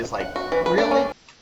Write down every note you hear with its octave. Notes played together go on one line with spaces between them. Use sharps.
F#5
F#4
E3
B4
D4
C#4